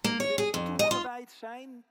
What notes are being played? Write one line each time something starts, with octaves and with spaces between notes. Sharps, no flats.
A#3
C#5
G#4
F2
D#5
F4